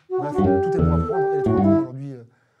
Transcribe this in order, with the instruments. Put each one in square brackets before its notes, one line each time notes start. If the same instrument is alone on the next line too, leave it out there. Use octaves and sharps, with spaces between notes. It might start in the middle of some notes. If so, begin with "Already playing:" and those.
[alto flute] F#4
D4
[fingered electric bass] G2 [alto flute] F#4
[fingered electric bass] F#2 [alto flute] G4
[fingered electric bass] E2 [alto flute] A4
[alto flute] G4
[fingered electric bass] A2 [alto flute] F#4
[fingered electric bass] G2 [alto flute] E4